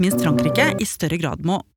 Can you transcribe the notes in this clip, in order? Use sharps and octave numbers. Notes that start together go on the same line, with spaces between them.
B2 D5
B2
D5
G3
C#5